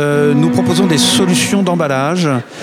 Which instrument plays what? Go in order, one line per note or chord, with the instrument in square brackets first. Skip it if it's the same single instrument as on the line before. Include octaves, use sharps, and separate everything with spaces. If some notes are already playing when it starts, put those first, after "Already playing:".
[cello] F#3 B3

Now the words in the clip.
Nous proposons des solutions d'emballage